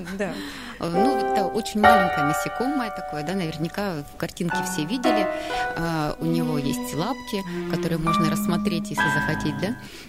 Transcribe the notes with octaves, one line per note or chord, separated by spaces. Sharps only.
C4 G4 E5 G5
D5 F#5 G5 D6 F6 A#6
F#3 A5 F#6
D#4 F4 F#4 E5 F5
B4 F#5
B3
B5
F3
G#3 D6
G#2 C3 A5 B5 G6 G#6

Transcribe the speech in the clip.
Да. Ну, это очень маленькое насекомое такое, да, наверняка в картинке все видели. А, у него есть лапки, которые можно рассмотреть, если захотеть, да.